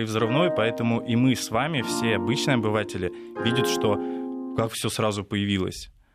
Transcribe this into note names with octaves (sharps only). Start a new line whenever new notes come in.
C4 D#4 A#4
A#3 D4 F4
C4 F4 G#4 C5